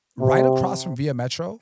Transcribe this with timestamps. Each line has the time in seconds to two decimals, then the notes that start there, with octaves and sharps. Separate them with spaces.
0.21 C3